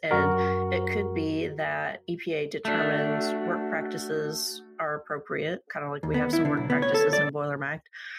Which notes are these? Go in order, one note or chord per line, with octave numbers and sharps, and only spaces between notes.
F#2 F#4 A#4
A3 D4 F#4
D#2
B3
E4
D3
B1
B3
C#5
A4
D5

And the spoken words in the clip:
And it could be that EPA determines work practices are appropriate, kind of like we have some work practices in Boiler MACT.